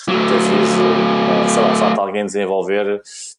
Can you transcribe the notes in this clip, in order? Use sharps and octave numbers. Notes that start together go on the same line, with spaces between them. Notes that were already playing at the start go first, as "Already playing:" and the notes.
F#3 A3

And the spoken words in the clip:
te avise, uh, sei lá, falta alguém desenvolver